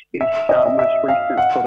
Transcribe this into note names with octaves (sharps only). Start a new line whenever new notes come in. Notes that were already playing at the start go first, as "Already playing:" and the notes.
E5
D#5
E5
D#5
E5
F5
F#5